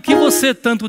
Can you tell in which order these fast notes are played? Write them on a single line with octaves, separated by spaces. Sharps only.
D#4 G#4 F4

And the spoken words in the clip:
que você tanto